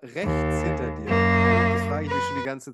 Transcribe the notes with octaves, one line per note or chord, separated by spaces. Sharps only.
D#2
F#2 A#3
B4